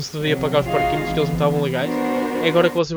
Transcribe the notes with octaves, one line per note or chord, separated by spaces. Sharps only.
C3 F3 F#3
D#4 F4 F#4 G#4 F5
E3 B3 C4
B3 D4 F#4 A#4 C5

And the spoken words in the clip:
se devia pagar os parquímetros que eles não estavam legais? É agora que vocês